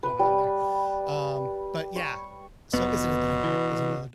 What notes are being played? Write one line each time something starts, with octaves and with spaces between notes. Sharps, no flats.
B4
G3
C#6
F1 B2 B3
E3